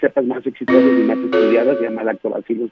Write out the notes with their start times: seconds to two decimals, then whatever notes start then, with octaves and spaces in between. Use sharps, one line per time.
0.68 C4 F4 B4
1.32 F4 F#4 A4 C#5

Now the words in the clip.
cepas más exitosas y más estudiadas se llama Lactobacillus